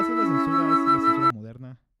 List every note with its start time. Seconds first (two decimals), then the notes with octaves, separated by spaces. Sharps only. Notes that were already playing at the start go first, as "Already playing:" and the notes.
Already playing: E4 A4 E6
0.19 C#4
0.59 E4
0.99 A4